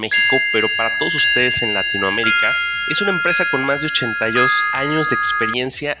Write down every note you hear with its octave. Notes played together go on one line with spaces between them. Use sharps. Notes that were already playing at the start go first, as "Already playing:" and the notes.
G#6 C7 F7
G#6 F7
F6 C7 D#7
G#6 D#7
D#6 G#6 C7